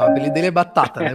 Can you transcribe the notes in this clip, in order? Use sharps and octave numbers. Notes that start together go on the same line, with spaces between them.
C#4 C#5 D#5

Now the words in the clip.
O apelido dele é Batata, né?